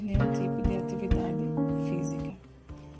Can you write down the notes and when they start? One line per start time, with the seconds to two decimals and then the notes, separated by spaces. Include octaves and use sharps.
0.14 C3
0.20 C#3 A#3
0.64 D3 A#3
1.10 D#3 A#3
1.57 C#4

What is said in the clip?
nenhum tipo de atividade física.